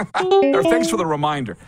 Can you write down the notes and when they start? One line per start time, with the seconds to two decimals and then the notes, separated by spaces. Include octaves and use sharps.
0.20 F#4
0.31 G4
0.42 C#4
0.53 G4
0.65 E4